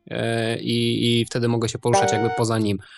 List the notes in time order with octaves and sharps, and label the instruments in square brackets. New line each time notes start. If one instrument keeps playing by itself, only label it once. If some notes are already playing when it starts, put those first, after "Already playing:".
[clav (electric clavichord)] G3 [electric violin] A#4 F#5